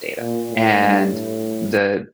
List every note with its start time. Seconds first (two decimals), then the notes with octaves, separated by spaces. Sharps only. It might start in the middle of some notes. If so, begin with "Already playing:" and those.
0.21 A#2
0.50 A2
0.79 G2
1.08 A2